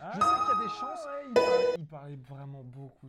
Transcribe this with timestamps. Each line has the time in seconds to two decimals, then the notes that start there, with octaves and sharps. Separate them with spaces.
0.21 D#6
1.36 B4